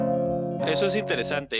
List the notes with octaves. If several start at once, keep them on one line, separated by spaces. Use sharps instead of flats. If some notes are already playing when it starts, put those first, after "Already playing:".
Already playing: F2 C#3 F3 A3
F#2 C#3 F#3